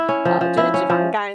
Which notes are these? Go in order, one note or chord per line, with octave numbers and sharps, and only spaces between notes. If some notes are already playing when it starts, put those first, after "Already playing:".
Already playing: E4
C#4
F3
F3
E4
C#4
F3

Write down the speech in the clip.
呃，就是脂肪肝。